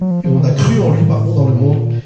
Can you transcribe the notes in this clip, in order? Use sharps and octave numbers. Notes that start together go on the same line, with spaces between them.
F#3
F3
F3
D#3
C#3
C3
A#2
A2
A#2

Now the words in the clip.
a cru en lui, pardon, dans le monde,